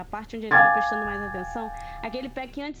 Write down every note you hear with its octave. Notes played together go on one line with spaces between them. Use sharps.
F5 G5 G#5 D6 G#6 A6